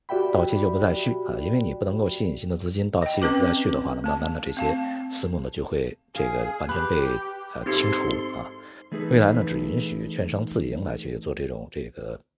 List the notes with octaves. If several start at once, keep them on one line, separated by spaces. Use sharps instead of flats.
F#4 G4 D5 E5 G5 B5
D#5 G5
C4 C#4 B4 D6
A3 A5
C4 F5 A5
G#4 F5
G4 B4
G#2 C4 G4 A4 C6 C7
E3 A3 D#4 G#4 A4 B4